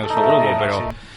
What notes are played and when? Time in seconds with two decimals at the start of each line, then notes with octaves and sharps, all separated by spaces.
0.03 A4
0.10 D#4
0.16 A3
0.23 A4
0.30 D#5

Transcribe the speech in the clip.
el subgrupo, pero... sí.